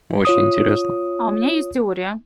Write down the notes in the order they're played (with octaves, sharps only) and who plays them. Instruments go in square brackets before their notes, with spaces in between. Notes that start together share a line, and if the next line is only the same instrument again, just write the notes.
[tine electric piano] F4 C#5 D#6